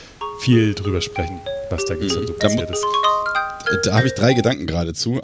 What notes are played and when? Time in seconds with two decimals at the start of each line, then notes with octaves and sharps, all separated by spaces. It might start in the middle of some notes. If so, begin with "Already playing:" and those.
0.21 G#4 A#5 C#6
0.53 G#4
0.85 G#4
1.16 G5
1.46 C#5
1.78 G4
2.10 G#4
2.41 D#5
2.73 G#4
2.83 C6
2.94 C#6
3.03 D#5 C6 D#6
3.26 F6
3.35 G5 D#6 G6
3.66 A#4 F6 G#6
3.97 C5 G6 A#6
4.29 G5